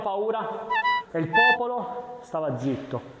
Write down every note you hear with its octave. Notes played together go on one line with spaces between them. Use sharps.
B5
A5
B5
A5